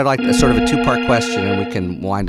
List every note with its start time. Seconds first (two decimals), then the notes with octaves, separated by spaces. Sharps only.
0.18 B3 A#4 F5 G#5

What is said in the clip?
I'd like a, sort of a two part question, and we can wind